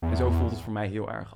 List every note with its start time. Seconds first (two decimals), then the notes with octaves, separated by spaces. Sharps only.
0.02 E2